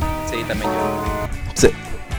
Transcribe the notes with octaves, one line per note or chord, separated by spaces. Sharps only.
D#4
D#5
F#3 A3 D#4
G#3
G#3 F#5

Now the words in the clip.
Sí, también yo. Sí.